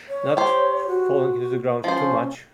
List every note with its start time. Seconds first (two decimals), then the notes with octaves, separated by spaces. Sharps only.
0.08 C#5
0.37 G4 C5
0.87 F#4
1.84 F3 C#4 C5